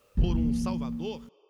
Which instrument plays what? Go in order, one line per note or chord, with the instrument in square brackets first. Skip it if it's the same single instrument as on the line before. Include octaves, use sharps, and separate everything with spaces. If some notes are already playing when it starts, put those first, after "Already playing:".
[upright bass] E3 A#3